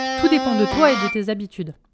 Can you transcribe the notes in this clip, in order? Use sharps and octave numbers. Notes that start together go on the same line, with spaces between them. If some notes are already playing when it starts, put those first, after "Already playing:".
Already playing: C4
G3
A#3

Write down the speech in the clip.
Tout dépend de toi et de tes habitudes.